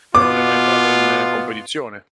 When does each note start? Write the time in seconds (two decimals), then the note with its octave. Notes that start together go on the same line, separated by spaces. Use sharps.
0.15 B2 B3 F4 D6